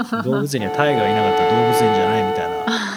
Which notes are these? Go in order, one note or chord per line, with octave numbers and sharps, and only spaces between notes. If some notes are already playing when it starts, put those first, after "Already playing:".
A4 F#5